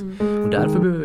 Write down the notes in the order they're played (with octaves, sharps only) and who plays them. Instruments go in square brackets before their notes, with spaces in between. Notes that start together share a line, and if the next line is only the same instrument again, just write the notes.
[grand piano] G#3
D#3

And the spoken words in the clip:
Mm. Och därför behöver